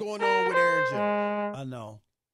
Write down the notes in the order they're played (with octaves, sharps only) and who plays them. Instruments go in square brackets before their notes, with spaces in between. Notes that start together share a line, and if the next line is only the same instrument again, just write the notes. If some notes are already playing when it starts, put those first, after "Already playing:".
[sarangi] A#4
C5
G#3